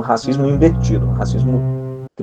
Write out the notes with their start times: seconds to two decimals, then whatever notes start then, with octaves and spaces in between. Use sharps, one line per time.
0.23 C#3
0.52 B1
1.32 C3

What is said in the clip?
racismo invertido, um racismo que,